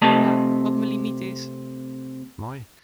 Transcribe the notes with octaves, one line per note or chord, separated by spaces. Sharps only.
C3 A3 D#5 A5